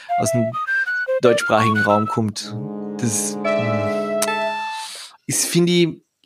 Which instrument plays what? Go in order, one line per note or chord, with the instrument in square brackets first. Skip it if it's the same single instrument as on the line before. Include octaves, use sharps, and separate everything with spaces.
[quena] F5
E5
D#6
G6
F#6
C5
D5
F6
C#6
F#6
E6
E6
[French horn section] G#2 D3 G#3
[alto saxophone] D5 [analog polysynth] E5
[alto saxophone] A5